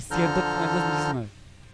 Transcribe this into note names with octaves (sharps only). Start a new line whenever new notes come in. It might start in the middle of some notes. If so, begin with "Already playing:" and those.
D3 F3 A4 A#5 F6 G6